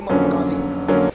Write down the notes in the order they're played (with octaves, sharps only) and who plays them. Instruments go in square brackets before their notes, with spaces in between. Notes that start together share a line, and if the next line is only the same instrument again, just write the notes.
[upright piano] F2 D3 F#3 A#3 C#4
D3 F#3 A#3 C#4